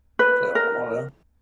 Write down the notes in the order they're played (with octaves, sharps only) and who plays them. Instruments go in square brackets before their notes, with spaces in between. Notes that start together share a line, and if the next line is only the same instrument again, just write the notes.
[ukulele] B4
A#4